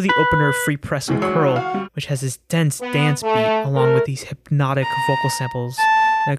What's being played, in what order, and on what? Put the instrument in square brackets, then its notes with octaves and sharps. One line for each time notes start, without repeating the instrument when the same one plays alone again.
[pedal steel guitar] B4
[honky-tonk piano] D2 E3 G#3
[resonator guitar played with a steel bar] F#3
[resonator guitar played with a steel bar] F#4 [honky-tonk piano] F5
[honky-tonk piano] G3
[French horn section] B3
A3
A3 A#4
[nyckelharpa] A#5
A5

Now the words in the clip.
the opener Free Press and Curl, which has this dense dance beat along with these hypnotic vocal samples that